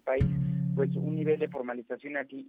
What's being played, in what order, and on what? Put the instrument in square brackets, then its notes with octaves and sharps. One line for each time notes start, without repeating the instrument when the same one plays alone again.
[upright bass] C#3 F3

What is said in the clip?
país pues un nivel de formalización así.